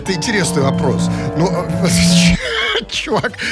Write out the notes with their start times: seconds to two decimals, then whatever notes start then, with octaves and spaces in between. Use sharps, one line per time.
0.05 A#1 A5
0.24 A#1 A#5
0.42 A3 C6
0.61 A2 C6
0.80 A#1
0.98 A#1
1.17 A3
1.36 A1
1.54 F3
1.72 A2
1.91 A3
2.10 A1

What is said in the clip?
Это интересный вопрос. Ну, а, чувак,